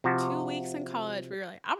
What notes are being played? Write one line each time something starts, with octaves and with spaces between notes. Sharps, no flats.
C3 F3 F#4 A5